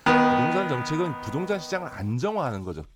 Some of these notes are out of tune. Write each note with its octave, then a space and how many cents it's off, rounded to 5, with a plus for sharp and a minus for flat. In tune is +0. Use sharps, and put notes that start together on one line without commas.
D#3 +0 B3 +0 A#4 +35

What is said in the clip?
부동산 정책은 부동산 시장을 안정화하는 거죠.